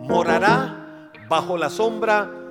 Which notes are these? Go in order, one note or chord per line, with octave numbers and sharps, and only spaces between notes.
F#3 A#3
F#3 A#3
E3 G#3